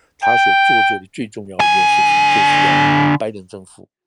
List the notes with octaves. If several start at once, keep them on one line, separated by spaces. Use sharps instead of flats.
G5
D3 G#5